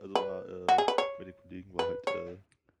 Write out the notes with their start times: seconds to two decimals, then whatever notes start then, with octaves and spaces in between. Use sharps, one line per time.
0.15 B4
0.69 F#4
0.78 G#4
0.88 B4
0.98 C#5
1.79 B4
2.07 C#5